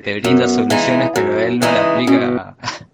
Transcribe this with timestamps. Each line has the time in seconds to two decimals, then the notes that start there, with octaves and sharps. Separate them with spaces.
0.24 F#2 B3
0.70 C#3 E3 G#3 D#4
1.16 F#2
1.62 C#3 E3 G#3 D#4
2.06 B2 C#4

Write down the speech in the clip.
te brinda soluciones, pero él no la aplica